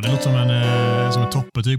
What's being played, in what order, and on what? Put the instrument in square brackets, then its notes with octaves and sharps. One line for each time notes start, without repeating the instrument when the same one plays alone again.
[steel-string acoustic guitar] F2 D4 [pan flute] C5
[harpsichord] E3 [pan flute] G3 [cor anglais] F#4